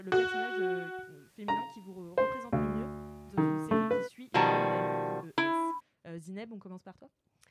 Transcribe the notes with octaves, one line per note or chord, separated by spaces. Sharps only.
F#4
A#5
C5
D2
D#3
A3
B4
B2 D#3 F3 G3 F#4 A5
E4